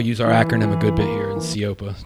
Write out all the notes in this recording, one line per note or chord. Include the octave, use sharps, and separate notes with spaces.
E3
E3
A#3
E3